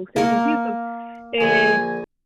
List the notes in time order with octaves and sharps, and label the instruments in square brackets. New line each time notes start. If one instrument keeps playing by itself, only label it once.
[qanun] A#3 A#4 [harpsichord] A5 C#6
[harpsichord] A#1 D3 [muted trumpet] G#5